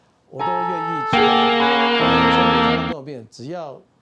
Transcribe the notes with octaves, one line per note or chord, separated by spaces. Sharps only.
A4 G#5 A#5
A#3 G#4 F#5 G5
C#4 F#5 G#5 B5
E2 C4 D#4 A4